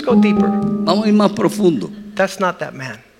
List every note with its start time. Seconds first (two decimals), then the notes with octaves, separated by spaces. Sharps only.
0.10 G#3 G#4
0.36 G3 G4
0.62 D#3 A#3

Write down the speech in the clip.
go deeper. vamos a ir más profundo. That's not that man.